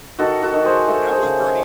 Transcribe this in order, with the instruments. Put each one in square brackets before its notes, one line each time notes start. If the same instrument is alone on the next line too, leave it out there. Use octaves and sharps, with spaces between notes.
[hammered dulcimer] D#3 F#4 A4
F#4 A4
D#3
G#4 C5
A3 F#4 A4
G#4 C5
C#3